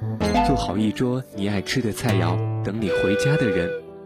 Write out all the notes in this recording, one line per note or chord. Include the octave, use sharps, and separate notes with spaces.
A2
E2 G#2 G#3 A4 C7
G#1 B3 F5 A5
A2
A2
B4